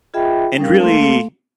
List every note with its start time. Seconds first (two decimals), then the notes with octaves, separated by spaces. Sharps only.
0.14 F4 G#4 D#5 E5 G5 B5
0.58 G3 C#4 D#4 A#4 F5
0.80 A3 A#3 A4 F5 C6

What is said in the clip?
and really,